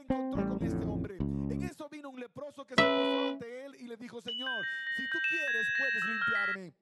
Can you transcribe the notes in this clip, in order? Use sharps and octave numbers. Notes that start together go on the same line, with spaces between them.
C4
A1 G3
A1 F2 A2 D3
C#2
C#4 B4 E5
F#7
G6
A#6
A#6
G6
E7
G#6
A#6
E6
F6
B6